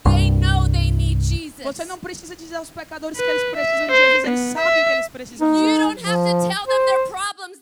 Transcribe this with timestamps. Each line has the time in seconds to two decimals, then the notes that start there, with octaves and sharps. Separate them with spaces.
0.06 C2 G2
3.16 B4
3.56 E5
3.91 C5
4.27 B3
4.58 E5
5.41 D#4
5.99 F3
6.67 C5